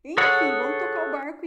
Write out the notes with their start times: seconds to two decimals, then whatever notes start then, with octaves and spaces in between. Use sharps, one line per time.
0.18 G#4 A4 C#5 F#5